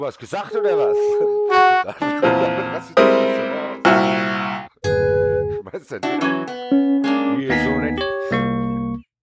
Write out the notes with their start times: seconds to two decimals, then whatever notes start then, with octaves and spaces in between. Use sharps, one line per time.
0.53 G#4
1.50 F#4
2.02 D4
2.22 E2 A#2 F3 C4
2.97 G3 G#3 C4 E4 A#4 D#6
3.85 C2 A#2 F#4 E5 F6
4.84 F#1 D2 A2 G#4 B4
6.03 D4 E4 F#4
6.21 E3 F#3 C#4
6.48 B3
6.72 C#4
7.04 G#3 A#3 D4
7.49 D#2 B3 D#4 G#5 B6
7.98 G4 C#5
8.31 C2 A#3 C#6